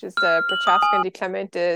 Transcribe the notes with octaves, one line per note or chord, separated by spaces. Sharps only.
F6
F#7
D#6
G#5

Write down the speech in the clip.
It's the Prochaska and Di Clemente.